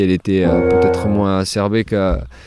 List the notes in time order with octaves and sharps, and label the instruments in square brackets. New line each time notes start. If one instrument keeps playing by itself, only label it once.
[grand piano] F2 [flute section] A#4 C#5 F#5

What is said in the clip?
elle était euh, peut-être moins acerbée que,